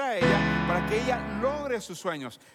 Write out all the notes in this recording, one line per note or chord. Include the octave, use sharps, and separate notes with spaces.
C#2 E3 B3 B4 C6 A6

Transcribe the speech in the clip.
a ella para que ella logre sus sueños.